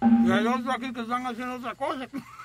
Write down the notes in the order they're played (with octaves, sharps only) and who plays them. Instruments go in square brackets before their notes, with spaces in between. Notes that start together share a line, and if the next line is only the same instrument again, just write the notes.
[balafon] A3 A#3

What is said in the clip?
Y hay otros aquí que están haciendo otra cosa.